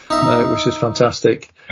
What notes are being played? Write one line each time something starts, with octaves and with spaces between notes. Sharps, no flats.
D#4 E5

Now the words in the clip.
uh, which is fantastic.